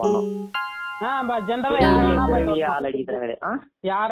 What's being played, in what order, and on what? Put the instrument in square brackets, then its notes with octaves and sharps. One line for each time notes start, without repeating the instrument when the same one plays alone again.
[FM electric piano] G3 G#4
G#5 C6 F6
C#2 G3 C#4 D#5 A#5 G6